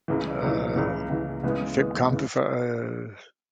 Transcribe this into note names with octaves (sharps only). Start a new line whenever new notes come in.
C#2 C#3 E3
C#2 C#3 E3
C#2 C#3 E3
C#2 C#3 E3
C#3 E3 G#3 B3
C#3 E3 G#3 B3
C#3 E3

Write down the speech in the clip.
øh, fem kampe før, øh,